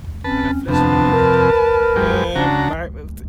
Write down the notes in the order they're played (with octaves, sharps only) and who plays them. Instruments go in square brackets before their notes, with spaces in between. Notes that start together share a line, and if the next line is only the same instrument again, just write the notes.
[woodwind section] C4 C#4 [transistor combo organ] B4 A5
[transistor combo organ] F2 C3 [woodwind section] B3 D4 [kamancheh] B4 A5
[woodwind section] A#4
[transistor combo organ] F#2 G#3 G4
[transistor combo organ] C#3 F#4 A#5 [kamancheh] D4